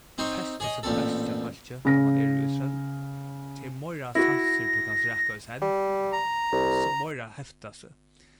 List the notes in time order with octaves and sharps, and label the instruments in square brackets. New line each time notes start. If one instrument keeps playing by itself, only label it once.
[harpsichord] C4 D#4 C5 C#5
G#4 C#5 D#5
A1 A#2 C4 A4
[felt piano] C#3 A#6
[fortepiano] E4 F#4 [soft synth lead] A#6
[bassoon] G3
[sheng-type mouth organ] A#5
[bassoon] C2